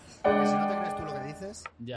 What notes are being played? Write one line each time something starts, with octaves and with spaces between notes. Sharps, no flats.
G#3 D4 D5 F#5 G5